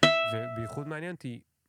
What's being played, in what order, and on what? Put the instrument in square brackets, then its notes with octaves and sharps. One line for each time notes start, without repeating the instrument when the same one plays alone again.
[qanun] E5